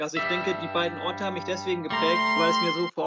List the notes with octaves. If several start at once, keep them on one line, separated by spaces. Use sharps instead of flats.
G2 G3 E5
G3 A3 A#5 C6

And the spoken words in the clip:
Also ich denke, die beiden Orte haben mich deswegen geprägt, weil es mir so vor